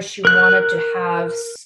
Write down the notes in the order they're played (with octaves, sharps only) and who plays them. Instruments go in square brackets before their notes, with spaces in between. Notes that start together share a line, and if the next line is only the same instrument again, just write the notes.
[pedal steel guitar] A#4 F#6